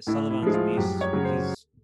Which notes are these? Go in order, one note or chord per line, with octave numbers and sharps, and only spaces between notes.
A2 E4
E4
F3 G#3
F4
F#2 G4
C#5
C#3 F#3
C5